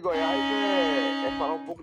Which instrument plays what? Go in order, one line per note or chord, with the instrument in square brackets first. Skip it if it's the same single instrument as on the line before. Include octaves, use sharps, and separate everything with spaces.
[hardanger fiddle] C#4 D#4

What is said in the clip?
Goiás é, é falar um pouco